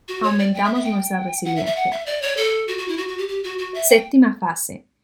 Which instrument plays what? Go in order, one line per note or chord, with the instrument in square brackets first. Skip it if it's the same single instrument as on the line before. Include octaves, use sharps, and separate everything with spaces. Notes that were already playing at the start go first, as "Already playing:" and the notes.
[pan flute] F#4
C#5
D5
G5
E5
E5
G5
F#5
E5
E5
F#5
E5
D5
C#5
A4
F#4
F#4
E4
F#4
F#4
G4
G4
F#4
F#4
E5
G5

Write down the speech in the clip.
Aumentamos nuestra resiliencia. Séptima fase.